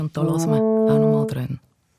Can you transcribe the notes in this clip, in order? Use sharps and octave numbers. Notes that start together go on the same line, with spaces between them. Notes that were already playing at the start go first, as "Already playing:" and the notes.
E3
A3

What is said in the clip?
Und da lassen wir auch noch mal drin.